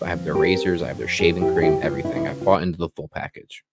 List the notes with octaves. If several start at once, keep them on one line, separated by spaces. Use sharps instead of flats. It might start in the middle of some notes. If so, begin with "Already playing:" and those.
Already playing: F3
C4
C4 G4 A#4
C4
F2
F2
F2 F4 G#4
F2 E4 G4
G#4
F2 E4 G4
E3 F4
C#3 E4
E4
C#3 F4
F4